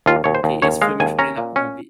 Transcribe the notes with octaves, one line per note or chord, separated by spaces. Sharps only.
D#2 F4
D#2 C#5
C5
D#2
D#2 C#5
G#3 F5
D#2 G#5
C#4 A#5
A#2
C#4